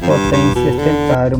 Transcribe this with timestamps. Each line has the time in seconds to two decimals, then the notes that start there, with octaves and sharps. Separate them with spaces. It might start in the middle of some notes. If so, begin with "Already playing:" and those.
0.02 F2
0.10 G2
0.32 G2
0.55 B2
0.79 D3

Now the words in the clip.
potências tentaram